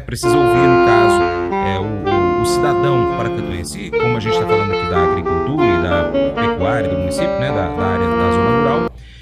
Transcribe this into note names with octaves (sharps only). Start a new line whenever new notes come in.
D3 F4
F2
G3
F2
G3
D3
G4
D2 F4
F3
C#3
F3
D2
D2
A#4
F3 A4
A4
F3
A4
F3
A4
E2 G4
E2 G4
E2 F4
D2 D4
C#4
D3
A#3
D3
C#4
D2
G3
D3
G2 A#3
F3
G2
F3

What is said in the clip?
Precisa ouvir, no caso, é, o, o, o cidadão paracatuense. Como a gente está falando aqui da agricultura e da pecuária do município, né? Da, da área da zona rural,